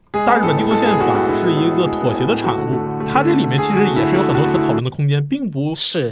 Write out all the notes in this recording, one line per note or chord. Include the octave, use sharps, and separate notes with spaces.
G#3 G#4
B3
A2 A4
A2
G#3 A4
B3 G#4
A2 F#4
A2 F#4
G#3 E4
B3
A2
A2
G#3
B3
A2
A2
A3 F#4
D3
A3
D3
A3
D3
A3
D3
A3 G#4
D3 F#4
A3
E4
D3
A3 F#4
D3 F#4
A3
D3 E4